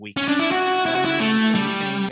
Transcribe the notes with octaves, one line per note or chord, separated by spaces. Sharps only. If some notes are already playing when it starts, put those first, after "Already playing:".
C#4
D4
E4
F#4
E4
F#4
E4
A3
G3